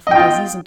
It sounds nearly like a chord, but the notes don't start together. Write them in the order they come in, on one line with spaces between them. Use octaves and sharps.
D#5 G5 F4